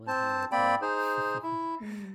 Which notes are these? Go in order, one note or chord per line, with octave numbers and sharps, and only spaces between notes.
C4 C5 A5
A#3 C4 D5 G5 B5
D#4 G#4 C5
E4